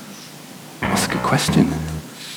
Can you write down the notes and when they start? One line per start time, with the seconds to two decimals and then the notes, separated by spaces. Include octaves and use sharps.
0.82 F1 C2 G#2 B2
1.09 B1
1.48 E2 D#3 F#3 A3
1.67 D#2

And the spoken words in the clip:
That's a good question.